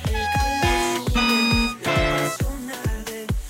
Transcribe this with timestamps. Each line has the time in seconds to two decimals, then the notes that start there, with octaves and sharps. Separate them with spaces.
0.14 G#5
0.63 B3 F4
1.16 A#3 D4 G#4 F#5 D#6
1.86 D3 F4 C5 E5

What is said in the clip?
El calor sube, la pasión arde.